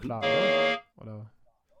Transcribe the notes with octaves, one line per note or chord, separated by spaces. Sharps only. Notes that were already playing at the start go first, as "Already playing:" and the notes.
E2 D#3 A#3 G#4 C#5 F5